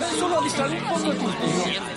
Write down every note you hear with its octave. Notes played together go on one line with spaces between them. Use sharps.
D#4 A4 A#4 A#5
B1 B5
D3 A#3
F#3 G#3 A3 D#4
F#3 A3 B3 F4 F#4 A#4